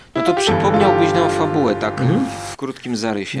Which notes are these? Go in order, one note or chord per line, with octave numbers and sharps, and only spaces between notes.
E4
F4
G4
G1 G2 E3 A4
F4
G4
F4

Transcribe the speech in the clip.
No to przypomniałbyś nam fabułę tak mhm. w krótkim zarysie.